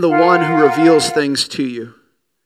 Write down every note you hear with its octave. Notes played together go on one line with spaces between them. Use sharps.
F4 A#4 F5 F#5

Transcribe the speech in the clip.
the one who reveals things to you,